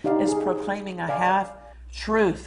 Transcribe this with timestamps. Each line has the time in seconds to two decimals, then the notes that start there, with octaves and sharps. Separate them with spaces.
0.04 D#4 G4 D5 F5
0.28 G#4
1.09 D5 F5 G#5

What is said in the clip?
is proclaiming a half truth,